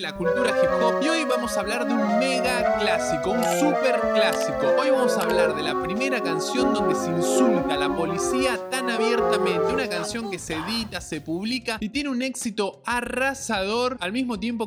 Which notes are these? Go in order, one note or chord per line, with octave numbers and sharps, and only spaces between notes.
G3
B4 C#5
C4 C#5
C5 D5
F#3 C#5 D#5
B3
G#3
C#4
F#5
F#3 D#5 F5
A3
G#3 E5 F#5
B3
F3 E5 F#5
G#5
F5 G5
A#3
D#5 F5
A3 D5 E5
C4
F3 C5 D5
A3 B4 C#5
G#3 A#4 C5
F#4
C4 F4
F#4
G#3
C#4
G#3 F#4
F#4
C4
F4
G#3 F#4
F4
F#4
F4
C#4
F#4
G3 F4
F4 G4
C4
F#4
F#3
F#4
A#3
G4 A4
F3 F#4 G#4
A#4
G#3 G4 A4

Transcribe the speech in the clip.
la cultura hip hop. Y hoy vamos a hablar de un mega clásico, un super clásico. Hoy vamos a hablar de la primera canción donde se insulta a la policía tan abiertamente. Una canción que se edita, se publica y tiene un éxito arrasador al mismo tiempo